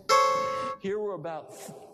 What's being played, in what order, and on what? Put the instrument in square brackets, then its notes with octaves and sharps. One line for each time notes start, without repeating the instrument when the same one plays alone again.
[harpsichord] A4 C5 C#5